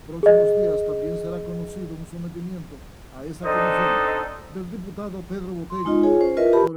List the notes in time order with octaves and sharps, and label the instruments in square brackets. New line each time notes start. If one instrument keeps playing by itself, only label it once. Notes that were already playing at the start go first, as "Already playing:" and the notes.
[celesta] G#4 D#5
[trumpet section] C4 D4 D#4 A4 C5 D#5
[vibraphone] C6
G#3 D#4 F4 D#5
F4 G#4 C#5 G#5
C#4 C5
E4 F4 A#4 B4 D#5 E5
G4 B4 A5 B5